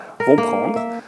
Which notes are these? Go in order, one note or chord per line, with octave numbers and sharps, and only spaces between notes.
A#4
A#3
E5